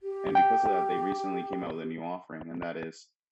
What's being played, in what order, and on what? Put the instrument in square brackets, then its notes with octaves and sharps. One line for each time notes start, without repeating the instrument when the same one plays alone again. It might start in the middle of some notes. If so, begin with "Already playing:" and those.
[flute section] G4
[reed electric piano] G5